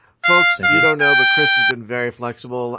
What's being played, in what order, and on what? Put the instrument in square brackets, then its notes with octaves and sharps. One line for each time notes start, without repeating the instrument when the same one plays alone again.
[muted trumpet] F5
F5
G5